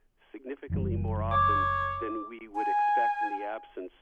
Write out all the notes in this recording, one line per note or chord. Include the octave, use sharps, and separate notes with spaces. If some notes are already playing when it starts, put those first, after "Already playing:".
F#1 E3 G3
C#5 D6
G#5